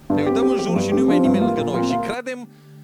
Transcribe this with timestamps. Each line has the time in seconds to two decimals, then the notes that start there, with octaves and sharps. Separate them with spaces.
0.10 G2 D4
0.26 G4
0.32 C4
0.43 G4
0.59 G4
0.67 F3
0.75 G2 G3
0.92 D4 G4
0.97 C4
1.08 F3 D4
1.20 C4
1.25 G2
1.34 G3
1.41 A#3 F4
1.57 A#2
1.63 F3
1.74 A#2 C4
1.90 A#3 F4